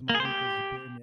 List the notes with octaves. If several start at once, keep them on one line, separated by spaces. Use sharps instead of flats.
A#3
G#4
C5
G4